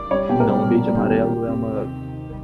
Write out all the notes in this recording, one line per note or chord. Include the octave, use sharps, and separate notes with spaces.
G3 C#5
B2 G4
A#4
G3 G4
B2
G3
B2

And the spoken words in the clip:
E não, o Rei de Amarelo é uma